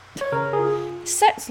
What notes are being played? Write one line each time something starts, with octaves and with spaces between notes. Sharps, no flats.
C#5
C#3 A#4
G#4
F4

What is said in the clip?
It sits